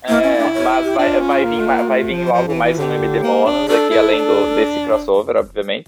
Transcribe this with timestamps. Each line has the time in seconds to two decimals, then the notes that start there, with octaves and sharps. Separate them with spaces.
0.09 A#3 E4
0.23 C#4
0.38 D4
0.54 C#5
0.84 G4
0.98 D4 F4
1.21 C#4
1.44 A#3
1.59 A3
1.66 A#3
1.88 A3
2.11 F3
2.33 F3
2.48 E3
2.63 E3
2.72 F4
2.78 D3 G4
3.23 A#3
3.45 D4
3.68 D4 A4
3.90 E4
4.13 D4